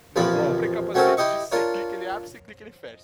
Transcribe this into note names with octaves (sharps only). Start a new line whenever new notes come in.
A1 F2 A#2 F3 F5 B5
F#3 A3 C4 C#4 F#4 A#4
E4 G4 D#5 C#6
D4 F4 A#4 C#5